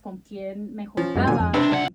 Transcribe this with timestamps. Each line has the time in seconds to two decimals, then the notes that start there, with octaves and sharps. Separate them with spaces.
0.97 F3 C#4
1.16 F#2 G#3 B3
1.27 A#2 D3 F#3 G#5
1.40 F2
1.54 C3 C4 D4 B4 G5
1.72 C#2 D4 F#5